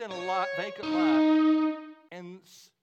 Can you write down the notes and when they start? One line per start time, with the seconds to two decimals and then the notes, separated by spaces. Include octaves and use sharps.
0.11 C#5
0.83 D#4